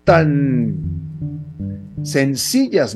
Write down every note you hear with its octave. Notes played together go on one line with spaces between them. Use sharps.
F2 D#3
D3
F2
D3
G2
D3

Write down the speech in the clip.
tan sencillas,